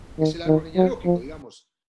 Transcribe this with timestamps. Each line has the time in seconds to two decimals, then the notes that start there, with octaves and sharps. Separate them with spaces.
0.19 D#3
0.47 D#3
0.76 F#3
1.05 F3